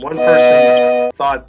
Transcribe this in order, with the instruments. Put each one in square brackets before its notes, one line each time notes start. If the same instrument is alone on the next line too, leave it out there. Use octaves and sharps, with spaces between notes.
[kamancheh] B3 D#5